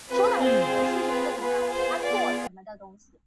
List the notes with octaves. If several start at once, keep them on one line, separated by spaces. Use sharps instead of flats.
C4 F4 G#4 B4
C5
B4
B3 F4 G#4 B4
C5
D5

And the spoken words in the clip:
说到底，游戏是一个能让玩家做什么的东西，